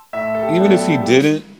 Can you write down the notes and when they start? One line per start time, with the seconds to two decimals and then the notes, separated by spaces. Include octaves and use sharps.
0.13 A2 E5
0.35 A4
0.43 G4
0.57 F#3 B3 D4
0.65 A4
0.72 G4
0.92 A4
1.01 G4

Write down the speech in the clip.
Even if he didn't,